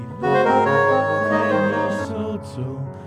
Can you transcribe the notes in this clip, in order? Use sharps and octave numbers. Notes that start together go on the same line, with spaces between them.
C#3 F#4
C5
G#3 C4 A#4
C#3 C#5
G#3 C4
D#3
A#3 D#4 D#5
C#5
D#3 C5
A#3 D#4 C#5